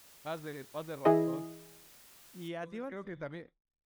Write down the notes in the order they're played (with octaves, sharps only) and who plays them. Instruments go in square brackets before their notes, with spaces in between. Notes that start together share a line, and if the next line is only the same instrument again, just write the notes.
[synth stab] E3 E4 G#4 D#5